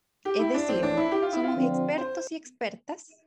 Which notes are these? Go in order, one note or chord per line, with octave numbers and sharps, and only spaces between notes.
G4
E4
D4
A#1 A2 E3 C4
D4
E4
G4
F4
E4
F4
D3 F3 C4
C5